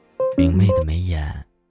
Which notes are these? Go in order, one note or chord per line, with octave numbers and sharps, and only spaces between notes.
C5
C#4
F#3
C5